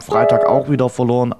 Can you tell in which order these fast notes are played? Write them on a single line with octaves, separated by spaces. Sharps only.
G#4 E5 D5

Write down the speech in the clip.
Freitag auch wieder verloren,